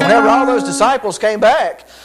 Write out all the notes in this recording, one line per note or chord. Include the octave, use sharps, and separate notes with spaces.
C#4 F5